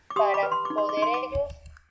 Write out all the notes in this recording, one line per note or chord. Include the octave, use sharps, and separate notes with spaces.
D6
G4 C6 D#6
B5 D6
B4
C6
D6
D#4
C6
D6
D#4
C6
D6